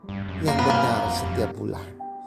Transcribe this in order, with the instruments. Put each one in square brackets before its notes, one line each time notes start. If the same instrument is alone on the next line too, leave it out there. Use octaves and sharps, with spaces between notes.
[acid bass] G2
F#2
[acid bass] F#2 [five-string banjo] A#3
[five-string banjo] B3
[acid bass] G2 [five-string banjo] A#3
[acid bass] F#2
F2
F#2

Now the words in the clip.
yang benar setiap bulan